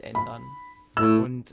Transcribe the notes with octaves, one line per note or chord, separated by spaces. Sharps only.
B5
A2 E6